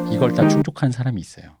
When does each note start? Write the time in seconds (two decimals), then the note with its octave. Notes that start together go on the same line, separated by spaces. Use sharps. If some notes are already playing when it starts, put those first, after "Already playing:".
Already playing: F3 A#3 D4 C5
0.40 D#3 G#3 D#4 G4